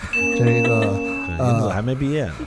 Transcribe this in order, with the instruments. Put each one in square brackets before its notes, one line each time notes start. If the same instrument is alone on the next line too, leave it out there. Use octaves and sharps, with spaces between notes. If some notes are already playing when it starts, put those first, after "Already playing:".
[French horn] A#3 [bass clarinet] C#4 [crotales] E7